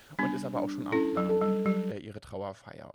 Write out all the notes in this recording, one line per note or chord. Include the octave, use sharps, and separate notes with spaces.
G3 B3 D4
D4
C#4 E4 A4
F#3
A4
G3
F#3 G3